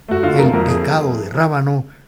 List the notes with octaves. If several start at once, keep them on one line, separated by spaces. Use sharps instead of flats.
A3 F#4
D3 F4
F3 A#4
F2 A#4
A3 G#4